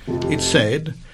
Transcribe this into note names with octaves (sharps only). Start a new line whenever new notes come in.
F1 F2 C3 F3 A4
G4
A4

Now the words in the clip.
It said